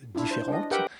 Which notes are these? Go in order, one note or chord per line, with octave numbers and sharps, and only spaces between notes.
D4 E4 F4
C5
D4 D#5
G4 A#4 B4 E5 F#5 G5